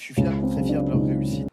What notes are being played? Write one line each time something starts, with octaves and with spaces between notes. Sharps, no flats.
C#2 C#4
C4
C#3 F#3
D4
C#2 D#4
C#3